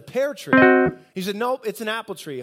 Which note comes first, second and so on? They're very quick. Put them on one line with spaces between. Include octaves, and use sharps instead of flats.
C4 D#5 F#4